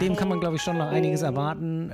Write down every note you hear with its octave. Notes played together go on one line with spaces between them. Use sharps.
G#3
C#6
G#5
B3
F#3
G3